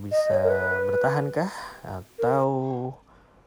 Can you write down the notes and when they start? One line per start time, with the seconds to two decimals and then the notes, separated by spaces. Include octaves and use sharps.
0.11 D#5
0.30 C#5
0.44 A#4
0.49 B4
2.18 A#4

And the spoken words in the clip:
bisa bertahankah atau